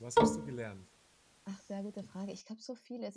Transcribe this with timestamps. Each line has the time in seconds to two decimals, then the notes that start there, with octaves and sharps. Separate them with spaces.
0.17 D2 A#4